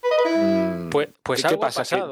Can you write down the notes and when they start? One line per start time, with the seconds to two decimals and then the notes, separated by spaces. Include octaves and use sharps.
0.04 B4
0.11 D#5
0.18 B4
0.25 E4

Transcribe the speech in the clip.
Mm, pues, pues ¿Qué pasa?